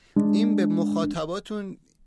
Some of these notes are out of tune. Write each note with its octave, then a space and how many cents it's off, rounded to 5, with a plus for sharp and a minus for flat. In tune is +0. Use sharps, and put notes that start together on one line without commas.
G#3 +0 D4 +0